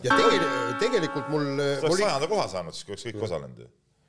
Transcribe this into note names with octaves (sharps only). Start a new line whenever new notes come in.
C#4 A5 C#6 E6 G6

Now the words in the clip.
ja tegel, tegelikult mul. sa oleks sajanda koha saanud siis, kui oleks kõik osalenud ju